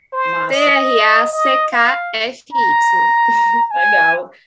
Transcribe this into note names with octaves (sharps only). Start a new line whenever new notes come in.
C5
D#5
D#5
F5
A#5
G#5